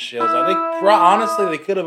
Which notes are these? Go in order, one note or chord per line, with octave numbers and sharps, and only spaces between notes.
E4 E6
D#6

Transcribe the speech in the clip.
Shields. I think honestly they could have